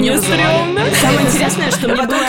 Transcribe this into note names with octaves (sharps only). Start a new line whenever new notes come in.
C#3 G4 C#5
D3 G3
E3 F#3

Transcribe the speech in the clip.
Мне стрёмно. Самое интересное, что А мне потом было...